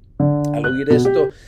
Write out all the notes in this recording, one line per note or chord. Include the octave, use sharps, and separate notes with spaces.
D3
F#6
B2
G4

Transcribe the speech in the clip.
Al oír esto,